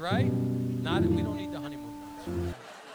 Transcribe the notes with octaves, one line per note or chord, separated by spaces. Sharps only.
F#2 B2 G3 B3
F2 A2 D3 D#3 F3 F#3
D4
F2